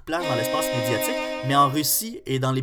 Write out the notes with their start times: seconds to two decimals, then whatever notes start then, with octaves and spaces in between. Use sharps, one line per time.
0.19 C4 D#4